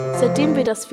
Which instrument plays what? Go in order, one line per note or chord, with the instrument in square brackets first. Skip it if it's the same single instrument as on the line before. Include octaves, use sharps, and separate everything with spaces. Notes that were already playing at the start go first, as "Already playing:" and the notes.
Already playing: [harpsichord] C3
F3
A2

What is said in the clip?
seitdem wir das